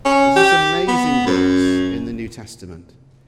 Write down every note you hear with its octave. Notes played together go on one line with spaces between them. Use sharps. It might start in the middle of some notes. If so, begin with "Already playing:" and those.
C#4
G4
B3
F#2